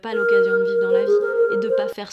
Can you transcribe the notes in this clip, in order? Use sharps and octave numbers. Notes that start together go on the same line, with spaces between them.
A#4
A#4
C5
G#4
A#4
A#4
C5